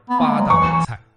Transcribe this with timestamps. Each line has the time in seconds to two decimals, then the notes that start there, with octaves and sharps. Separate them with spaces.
0.09 B3
0.19 A#3
0.29 G#3
0.40 F#3
0.50 E3 C#6